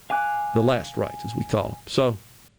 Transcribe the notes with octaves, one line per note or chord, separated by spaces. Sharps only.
F5 G#5 D6 F#6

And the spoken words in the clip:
the last rites as we call them. So